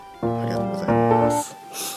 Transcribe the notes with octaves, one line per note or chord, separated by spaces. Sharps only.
A#2 F4
G3
A#2 A#4
A4
D4